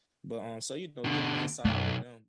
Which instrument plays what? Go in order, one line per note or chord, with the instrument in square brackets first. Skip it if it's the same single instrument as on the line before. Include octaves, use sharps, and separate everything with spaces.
[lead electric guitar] B2 D3
[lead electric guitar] B1 [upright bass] F#2